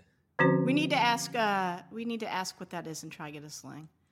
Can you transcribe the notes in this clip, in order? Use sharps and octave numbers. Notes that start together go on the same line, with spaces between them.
D3 F3 C4 C#4 F#4 C5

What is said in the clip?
We need to ask. Uh, we need to ask what that is and try to get a slang.